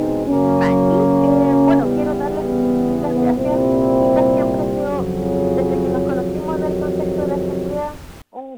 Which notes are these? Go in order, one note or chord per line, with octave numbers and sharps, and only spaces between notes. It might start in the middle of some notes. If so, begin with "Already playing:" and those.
Already playing: E2 B2 G#3 C4 D#4
F#2 C#3 F#3 A#3 C#4
E2 C#3 E3 G3 B3
C2 A#2 G3 C4 E4
F2 C#3 F#3
F2 C3 D#3 F#3